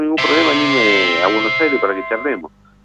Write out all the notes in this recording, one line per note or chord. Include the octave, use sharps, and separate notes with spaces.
C5 E5